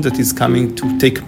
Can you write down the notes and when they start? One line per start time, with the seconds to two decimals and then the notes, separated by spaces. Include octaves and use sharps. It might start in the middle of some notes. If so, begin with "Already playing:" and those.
Already playing: B3
0.11 C4
0.46 F4
0.82 C4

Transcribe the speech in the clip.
that is coming to take